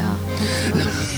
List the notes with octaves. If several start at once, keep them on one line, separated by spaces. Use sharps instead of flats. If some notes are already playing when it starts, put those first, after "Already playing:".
Already playing: F#2 D#3 G#3 C4
C5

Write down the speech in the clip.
Ja.